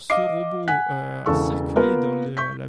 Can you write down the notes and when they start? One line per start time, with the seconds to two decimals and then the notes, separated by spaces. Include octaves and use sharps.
0.10 D#5 F5 D6 C7
0.68 F#5 G#5 F#6 B6
1.26 E1 C#3 E3 A4 C#6 E6
1.76 A#3 B3 F4 A#4
2.37 C#6 G6 B6